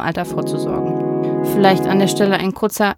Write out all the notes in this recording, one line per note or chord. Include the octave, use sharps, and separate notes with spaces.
D3 E3 G#3 B3 C#4 F#4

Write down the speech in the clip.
Alter vorzusorgen. Vielleicht an der Stelle ein kurzer